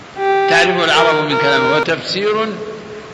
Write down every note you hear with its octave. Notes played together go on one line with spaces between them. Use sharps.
G4
A#4
A#4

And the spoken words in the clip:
تعرفه العرب من كلامه. وتفسير